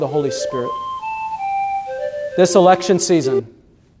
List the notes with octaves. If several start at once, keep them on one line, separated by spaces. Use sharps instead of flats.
A4
C5
D5
C6
C6
A5
A5
G5
C5
D5
D5
C5
F4
G4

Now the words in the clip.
the Holy Spirit. This election season,